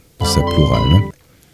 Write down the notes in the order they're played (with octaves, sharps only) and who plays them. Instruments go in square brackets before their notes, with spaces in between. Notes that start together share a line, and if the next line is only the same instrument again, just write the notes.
[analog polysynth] F2 D3 G3 B5
C6
B5